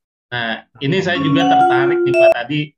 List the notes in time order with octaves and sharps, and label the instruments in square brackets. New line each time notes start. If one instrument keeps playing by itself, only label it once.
[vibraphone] C#4
F#5
F4
E5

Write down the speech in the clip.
Nah, ini saya juga tertarik nih Pak. Tadi